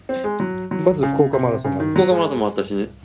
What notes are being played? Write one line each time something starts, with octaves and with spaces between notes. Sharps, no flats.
C4
G#3
F#3
F#3
C#3
C3
C#3
D#3
F#3
G#3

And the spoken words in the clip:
まず福岡マラソンがあります。福岡マラソンもあったしね。